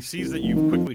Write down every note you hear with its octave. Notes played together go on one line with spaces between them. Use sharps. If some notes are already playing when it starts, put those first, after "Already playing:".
C2
F1
D#3
F2